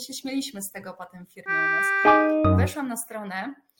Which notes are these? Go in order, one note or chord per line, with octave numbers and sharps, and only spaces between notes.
G4
D#4 G#4 G#5 D6
F#2 D#6